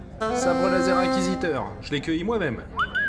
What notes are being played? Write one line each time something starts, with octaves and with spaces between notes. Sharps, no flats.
A3
B3
C4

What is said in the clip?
Sabre laser inquisiteur, je l'ai cueilli moi-même.